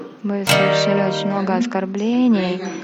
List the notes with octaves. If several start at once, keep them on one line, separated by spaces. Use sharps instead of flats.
D#3 G3 A#3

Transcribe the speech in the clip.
мы совершили очень много оскорблений,